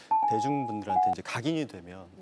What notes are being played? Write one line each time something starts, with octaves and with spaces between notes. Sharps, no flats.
A5
G#5
G#5
F#5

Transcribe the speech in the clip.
대중분들한테 이제 각인이 되면